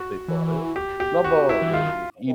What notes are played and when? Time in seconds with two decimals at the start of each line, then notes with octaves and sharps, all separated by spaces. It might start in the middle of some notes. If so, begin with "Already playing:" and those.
Already playing: F#4
0.28 E3
0.76 G4
1.00 G4
1.24 F#4
1.49 E4
1.62 E3
1.73 D#3 F4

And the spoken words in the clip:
tej pory, no bo i